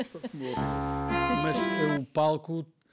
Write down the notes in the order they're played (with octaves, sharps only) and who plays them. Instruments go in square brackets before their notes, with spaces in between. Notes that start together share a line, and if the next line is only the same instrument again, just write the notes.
[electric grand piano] C#2 A5
[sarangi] F4
[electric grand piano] G3 F4 [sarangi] E4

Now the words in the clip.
horrível. Mas uh, o palco